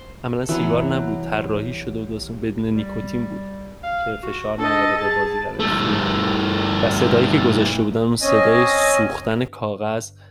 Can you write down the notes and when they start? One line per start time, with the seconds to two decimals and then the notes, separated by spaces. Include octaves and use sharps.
0.49 E3 F#3 B3
2.76 G3
3.83 F5
4.23 F#4
4.58 D4 A4 D#5
4.99 G#4 A5
5.60 G2 A3
8.22 C4 C#4 D#5 G#5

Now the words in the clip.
عملا سیگار نبود. طراحی شده دوستان بدون نیکوتین بود. که فشار نیاره به بازیگرای فیلم. و صدایی که گذاشته بودن اون صدای سوختن کاغذ